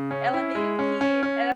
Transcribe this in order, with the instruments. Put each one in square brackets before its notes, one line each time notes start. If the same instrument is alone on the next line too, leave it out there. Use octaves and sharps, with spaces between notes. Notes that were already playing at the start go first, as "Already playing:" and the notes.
Already playing: [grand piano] C#3
C#4
E4
G#3
C#4
C#4
C#4